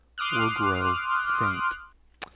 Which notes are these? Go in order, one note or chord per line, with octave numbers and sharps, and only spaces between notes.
C6 D6 D#6 F6 F#6